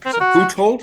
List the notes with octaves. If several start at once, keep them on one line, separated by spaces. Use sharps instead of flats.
C4
A#4
F#4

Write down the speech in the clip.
French. Who told